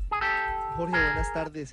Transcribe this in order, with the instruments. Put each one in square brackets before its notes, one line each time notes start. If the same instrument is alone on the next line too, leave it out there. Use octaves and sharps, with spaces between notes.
[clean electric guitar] G#4
G4 A4
G#4 A#4